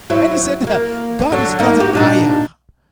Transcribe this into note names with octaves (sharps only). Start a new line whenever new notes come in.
F#3 E4 C5
A#3
D3 F#3
A#3 D#4
F#4 G4
A#2 D4 D#4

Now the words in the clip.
And he said, God is not a liar.